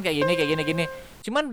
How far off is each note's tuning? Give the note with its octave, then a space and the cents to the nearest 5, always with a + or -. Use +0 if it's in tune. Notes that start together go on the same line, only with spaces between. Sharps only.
C5 +15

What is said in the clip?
kayak gini kayak gini gini. Cuman